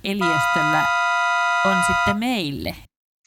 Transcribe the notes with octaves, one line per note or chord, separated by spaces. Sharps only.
F5 B5 D#6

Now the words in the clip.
eliöstöllä on sitten meille?